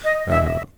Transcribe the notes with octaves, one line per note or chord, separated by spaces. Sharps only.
D#5
E5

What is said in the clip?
э,